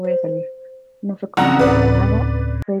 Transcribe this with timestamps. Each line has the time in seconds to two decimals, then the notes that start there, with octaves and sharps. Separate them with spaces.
0.05 C5
1.37 A#1 C#3 C4 C#4 F#5 A#5
1.59 D2 A2 B4 D5 D#6